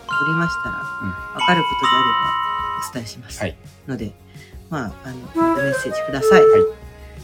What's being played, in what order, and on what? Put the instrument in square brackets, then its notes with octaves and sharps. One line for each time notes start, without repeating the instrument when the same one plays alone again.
[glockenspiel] C6 F6 F7
A5 B5 C#7 F#7
C6 D#6 E6 A#6 F7 F#7
[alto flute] E4
C#5
C5
D#5
A4